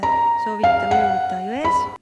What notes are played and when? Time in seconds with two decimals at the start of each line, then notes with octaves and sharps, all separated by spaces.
0.03 A#5
0.63 F5
0.91 F#5
1.65 B5